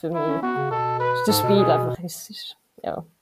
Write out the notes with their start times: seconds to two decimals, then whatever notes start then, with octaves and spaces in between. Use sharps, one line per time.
0.14 E4
0.28 C#4
0.42 B3 F#4
0.56 C#3
0.71 B2 A4
1.00 B4
1.28 G#2 A4
1.43 B2
1.57 G#4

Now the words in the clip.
Für mich ist das Spiel einfach ist, ist, ja,